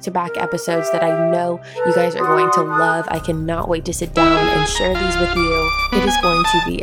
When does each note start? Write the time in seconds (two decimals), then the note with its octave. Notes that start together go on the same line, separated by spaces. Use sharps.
0.23 A#4
0.67 G4 E5
1.74 A4 B4 A#5
2.18 F#4 D5 C6 D#6
2.69 A4 D#6 F#6
4.17 E4
4.37 G#4
4.75 A#5
4.95 F4
5.36 D6
5.51 D6
5.92 B3
6.07 G#5
6.23 D#6
6.44 A5